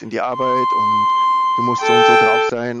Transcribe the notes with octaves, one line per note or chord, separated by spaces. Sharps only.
C6
A4 G5